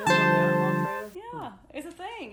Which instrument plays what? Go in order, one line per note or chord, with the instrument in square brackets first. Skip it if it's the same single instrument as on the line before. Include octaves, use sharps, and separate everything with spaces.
[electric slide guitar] D3 F3 G3 [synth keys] C5 A5